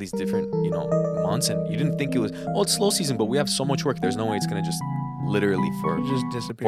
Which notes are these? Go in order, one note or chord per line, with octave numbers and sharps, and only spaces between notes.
G3 A#4
A#4
E3 A4
D5
E3 D#5
D5
D#5
E3
E3
C4
E3 F5
G3
G3
E3
B3 F#5
G#5
E3
C#3 B5
C#3
G3 B5
C#6
B3
B5